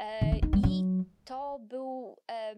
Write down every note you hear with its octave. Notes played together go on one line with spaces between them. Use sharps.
D#3
D4
D#4
G3
F#3